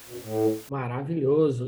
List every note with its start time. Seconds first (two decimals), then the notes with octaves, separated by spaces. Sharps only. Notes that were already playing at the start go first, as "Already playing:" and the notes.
0.09 B2
0.14 F#2
0.19 A2